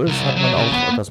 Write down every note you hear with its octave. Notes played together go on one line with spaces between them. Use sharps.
C2
F#3
C#3
B3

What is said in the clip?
ist, hat man auch das